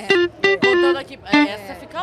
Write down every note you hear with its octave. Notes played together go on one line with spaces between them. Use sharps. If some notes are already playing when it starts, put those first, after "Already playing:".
G4
F4
G4
G4
F4
D4